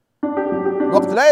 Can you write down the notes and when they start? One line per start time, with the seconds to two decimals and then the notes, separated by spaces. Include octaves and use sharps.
0.23 D4
0.37 G4
0.52 F#3
0.65 G4
0.80 D4
0.95 F#3